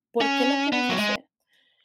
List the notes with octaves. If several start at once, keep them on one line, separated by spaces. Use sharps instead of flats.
C#4
B3
F#3
G#3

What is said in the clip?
¿Por qué lo quieres hacer?